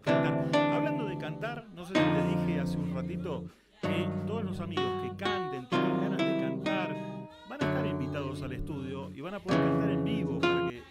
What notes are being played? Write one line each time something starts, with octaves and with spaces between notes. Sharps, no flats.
D2 C3 E3 D4
D4
F2 D3 F3 D#4
G2 D#3 F#3
F#4
F#4
C2 C3 D#3 F#3 F4
E4
D#4
F#2 D3 F#3
F2 C#3 E3
F4